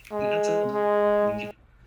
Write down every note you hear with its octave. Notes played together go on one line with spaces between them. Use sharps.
G#3
G#3